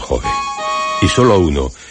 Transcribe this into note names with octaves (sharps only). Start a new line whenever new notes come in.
G#5 C#6
D#5 C#6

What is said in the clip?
joven, y solo uno,